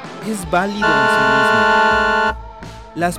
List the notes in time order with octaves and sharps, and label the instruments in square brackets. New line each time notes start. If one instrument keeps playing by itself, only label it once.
[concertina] G#3 A3 A5 F6 F#6